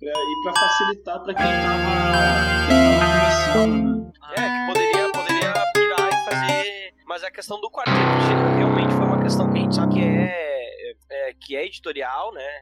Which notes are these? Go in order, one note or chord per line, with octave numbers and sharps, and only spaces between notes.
B5
A5 D6 G6 G#6 F#7
D#2 F3 F5 G5 G#6
G6
C4 E5
A5 D#6 G6
A3
B3
A4
G4
D4
E4
F#3
F5
G#4
G4
G#5
C3
D4
G2 C3